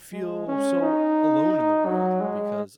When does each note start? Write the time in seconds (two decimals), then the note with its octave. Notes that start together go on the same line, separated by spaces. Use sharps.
0.13 G#3
0.47 C#4
0.82 D#4
1.52 D#4
1.86 F#3
2.21 G#3